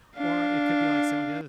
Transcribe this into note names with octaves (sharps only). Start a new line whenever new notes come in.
D4 F5